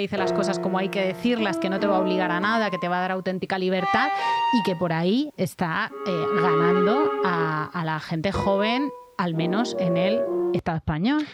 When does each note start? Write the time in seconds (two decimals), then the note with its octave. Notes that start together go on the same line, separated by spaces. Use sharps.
0.17 F3 F#4 A#4 E5
1.38 E4
1.78 A3 D#4
2.42 C6
3.79 G4
4.20 A#5
5.92 C#4 G#4
8.34 B4
9.33 G3 A#3 D4 D#4 F4
9.71 A#2 E3 G4 C#5
10.26 F#3 F4